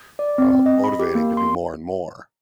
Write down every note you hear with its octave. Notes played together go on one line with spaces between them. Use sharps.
D5
C4
D#5
B5
G4
A#3
C6